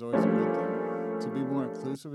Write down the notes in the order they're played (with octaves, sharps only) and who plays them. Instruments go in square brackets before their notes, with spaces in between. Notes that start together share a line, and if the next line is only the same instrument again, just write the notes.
[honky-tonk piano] F3 G3 A3 A#3 C#4 D4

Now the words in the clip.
always a good thing. To be more inclusive